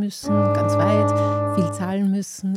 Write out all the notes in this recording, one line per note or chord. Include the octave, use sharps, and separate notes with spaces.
G#2 D4